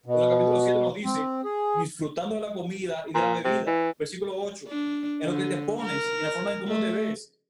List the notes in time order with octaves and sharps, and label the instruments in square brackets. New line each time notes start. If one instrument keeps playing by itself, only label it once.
[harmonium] B2
C4
G#4
[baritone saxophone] A#2
C3
E3
[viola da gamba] D4
D3
A#4
A3